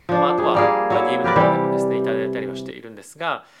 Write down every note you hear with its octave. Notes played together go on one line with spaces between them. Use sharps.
F3 D4
G#4
G3 A#3 G#4
F#3 E4 C#5
G4 A#4 B4 D5
C3 E3 G3